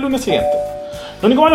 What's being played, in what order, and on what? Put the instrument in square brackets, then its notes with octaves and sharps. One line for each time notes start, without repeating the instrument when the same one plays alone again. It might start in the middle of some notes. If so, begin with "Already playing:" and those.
[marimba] D5 F#5